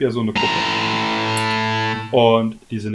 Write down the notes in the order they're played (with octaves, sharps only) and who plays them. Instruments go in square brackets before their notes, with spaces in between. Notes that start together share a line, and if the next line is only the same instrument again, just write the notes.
[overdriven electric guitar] A2 A#5